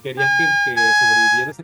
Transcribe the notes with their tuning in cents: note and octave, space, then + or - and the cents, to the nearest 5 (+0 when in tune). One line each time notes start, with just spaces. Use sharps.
G#5 -40
G#5 +10